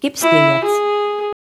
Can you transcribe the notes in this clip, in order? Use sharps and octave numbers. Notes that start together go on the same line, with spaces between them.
E4
G#4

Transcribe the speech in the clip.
geb's dir jetzt.